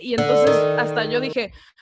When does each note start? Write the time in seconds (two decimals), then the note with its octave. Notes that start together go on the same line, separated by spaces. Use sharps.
0.18 D3
0.47 D#3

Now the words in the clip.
Y entonces hasta yo dije,